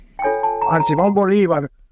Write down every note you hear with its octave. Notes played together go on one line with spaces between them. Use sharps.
G5
F4 A4 C#5 G#5
A5
A#5
A#5
F#5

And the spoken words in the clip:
al Simón Bolívar,